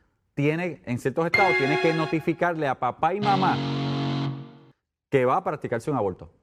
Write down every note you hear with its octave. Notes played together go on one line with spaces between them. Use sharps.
F#4 F5 G#5 C7
C#3 A#3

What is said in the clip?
tiene, en ciertos estados, tiene que notificarle a papá y mamá que va a practicarse un aborto.